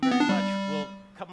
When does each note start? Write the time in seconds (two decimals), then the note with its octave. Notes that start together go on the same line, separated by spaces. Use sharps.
0.03 C4
0.11 B3
0.20 D4
0.29 G3